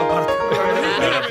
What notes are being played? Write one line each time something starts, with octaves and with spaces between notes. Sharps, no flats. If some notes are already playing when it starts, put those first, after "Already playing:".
Already playing: D#4 F4 G#4 A#4
D#5
C#5
A#4
G#4
A#4
A#4
C#5